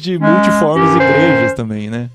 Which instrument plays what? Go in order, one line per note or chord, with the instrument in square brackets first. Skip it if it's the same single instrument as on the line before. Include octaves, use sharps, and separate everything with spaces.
[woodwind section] G#3 C#4
[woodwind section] G2 D#3 C#4 [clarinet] G4
[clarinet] C5